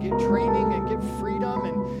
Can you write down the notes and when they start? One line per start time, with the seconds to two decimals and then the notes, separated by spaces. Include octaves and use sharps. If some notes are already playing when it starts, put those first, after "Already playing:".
Already playing: C#2
0.11 B2 A#4 A#5
0.29 C#2
0.47 G3 A4 A5
0.66 C#2
0.84 B2
1.02 C#2
1.20 G3
1.39 C#2
1.56 B2 B4 B5
1.74 C#2